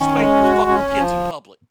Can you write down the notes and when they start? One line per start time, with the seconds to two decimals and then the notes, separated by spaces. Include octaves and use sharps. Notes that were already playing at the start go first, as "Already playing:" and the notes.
Already playing: D#3 C#4
0.16 G#3
0.42 F#4
0.69 C#4
0.96 F3